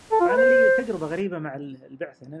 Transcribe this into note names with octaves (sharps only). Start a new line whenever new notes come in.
A4
F4
B4
C5